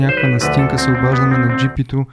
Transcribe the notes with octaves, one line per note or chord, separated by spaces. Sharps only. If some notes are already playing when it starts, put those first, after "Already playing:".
Already playing: B1
C5
B4
D2 D3 F3 A3 B4
A4
C4
C4
B3
C4
C4